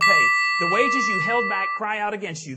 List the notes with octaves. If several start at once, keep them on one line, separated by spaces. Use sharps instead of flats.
D6 B6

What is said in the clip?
pay. The wages you held back cry out against you.